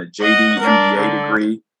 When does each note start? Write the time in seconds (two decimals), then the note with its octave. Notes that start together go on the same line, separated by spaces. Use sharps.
0.21 D#5 F#5
0.59 D4 A#4
0.98 D3